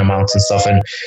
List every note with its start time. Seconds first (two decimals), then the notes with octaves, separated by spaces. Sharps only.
0.11 B4
0.30 D#5
0.50 F5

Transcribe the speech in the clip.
amounts and stuff. And